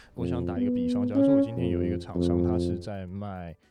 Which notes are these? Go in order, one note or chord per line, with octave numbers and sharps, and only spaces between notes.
F2
B3
C#4
F2
F2